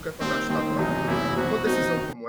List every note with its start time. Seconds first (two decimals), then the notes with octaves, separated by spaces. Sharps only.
0.20 D#2 D#3 G3 C4
0.49 D#2 D#3 G3 C4
0.78 F#1 E2 C3 F#3 D#4
1.08 F#1 E2 C3 F#3 E4
1.36 B2 F#3 C4 F#4
1.65 B2 F#3 C4 D#4
1.97 D#3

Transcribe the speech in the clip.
campeonato estadual. Uma decisão como